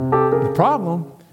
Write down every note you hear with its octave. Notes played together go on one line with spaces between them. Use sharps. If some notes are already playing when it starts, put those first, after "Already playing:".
Already playing: C3
G4 A4
C#3 G#4 A#4